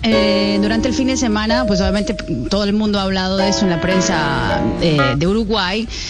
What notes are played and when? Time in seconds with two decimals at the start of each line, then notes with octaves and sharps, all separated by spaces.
0.12 D#4 F#4 G4 C#5
1.50 D#5
3.38 E4 C#5 G5 A#5
3.91 F3 A#3 C#5 B5 G#6
4.49 D5 D#5 G#5
4.98 C#4 F5 D#6 F6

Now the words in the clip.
Eh, durante el fin de semana, pues obviamente todo el mundo ha hablado de eso en la prensa eh, de Uruguay.